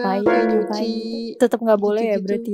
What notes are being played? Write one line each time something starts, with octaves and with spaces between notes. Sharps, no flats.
E4 F4 A#4 B4 C#5 F5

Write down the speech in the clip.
ngapain kayak ngapain nyuci, gitu. Tetap nggak boleh ya gitu-gitu. berarti